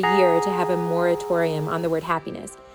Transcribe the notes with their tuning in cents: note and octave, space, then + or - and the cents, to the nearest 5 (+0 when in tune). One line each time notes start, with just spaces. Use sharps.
G#4 +0 F#5 +0 A#5 +0